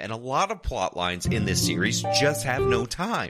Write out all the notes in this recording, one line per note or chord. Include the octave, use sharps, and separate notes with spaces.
F2 C3 F3 F#3
A2 D4
D5 G5
F1 G4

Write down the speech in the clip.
And a lot of plot lines in this series just have no time.